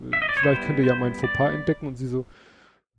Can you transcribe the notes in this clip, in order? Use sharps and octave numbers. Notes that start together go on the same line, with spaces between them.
E5
D#5
D5
C#5
G3 B3 E4 C5
C5
D5